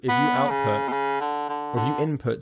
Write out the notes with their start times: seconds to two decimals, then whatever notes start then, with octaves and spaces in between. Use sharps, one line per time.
0.09 B3
0.50 C#3
0.88 B2
0.92 C#3
1.20 D3
1.49 D3
1.76 D3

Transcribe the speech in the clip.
if you output or if you input